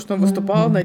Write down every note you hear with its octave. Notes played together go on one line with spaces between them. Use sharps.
G3
E3